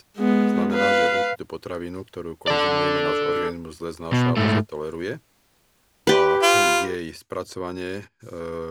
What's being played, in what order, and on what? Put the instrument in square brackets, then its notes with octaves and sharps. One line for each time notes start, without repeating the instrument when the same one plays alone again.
[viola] G#3 B3
B4 F5
[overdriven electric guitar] A4 D5
B2
G#2 A3
[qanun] G4 B4
[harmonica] F4